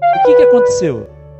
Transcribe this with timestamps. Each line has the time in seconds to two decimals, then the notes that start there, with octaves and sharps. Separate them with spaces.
0.02 F5
0.13 G5
0.25 B4